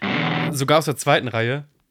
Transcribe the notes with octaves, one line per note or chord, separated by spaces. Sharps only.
E2 G2 B2 D3